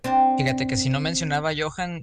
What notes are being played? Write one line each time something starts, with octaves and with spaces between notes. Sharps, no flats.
C4 D4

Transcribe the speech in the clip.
Fíjate que si no mencionaba a Johan,